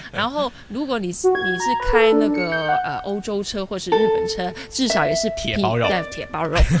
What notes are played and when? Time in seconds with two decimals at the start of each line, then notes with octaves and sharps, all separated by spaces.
1.24 F#4
1.35 G#6
1.60 A#5
1.80 B4
1.93 A4
2.13 D4
2.34 C#7
2.52 G6
2.69 F#5
3.92 A4
4.90 E5
5.84 D5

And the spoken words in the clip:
然后如果你是你是开那个呃欧洲车或是日本车，至少也是皮铁包肉对铁包肉，